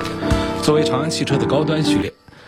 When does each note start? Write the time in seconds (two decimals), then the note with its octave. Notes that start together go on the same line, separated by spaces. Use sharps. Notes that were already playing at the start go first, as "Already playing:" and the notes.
Already playing: G2 E3 A#3 E4 A#4
0.22 G2 E3 A#3 E4 A#4
0.76 G2 E3 A#3 E4 A#4
1.30 E2 D3 G3 D4
1.84 D3 G3 D4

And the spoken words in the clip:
作为长安汽车的高端序列，